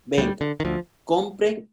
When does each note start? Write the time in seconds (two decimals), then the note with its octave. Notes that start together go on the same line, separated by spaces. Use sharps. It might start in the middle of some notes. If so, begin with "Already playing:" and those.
0.18 D2 G3
0.41 D3
0.60 D#3
0.65 D2 F3